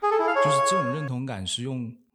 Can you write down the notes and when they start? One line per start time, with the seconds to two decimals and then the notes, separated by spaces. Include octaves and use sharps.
0.03 G#4
0.11 A4
0.19 E4
0.27 F5
0.36 C#5